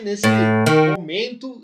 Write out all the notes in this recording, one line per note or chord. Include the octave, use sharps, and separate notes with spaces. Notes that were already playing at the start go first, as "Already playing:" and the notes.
A2
D#3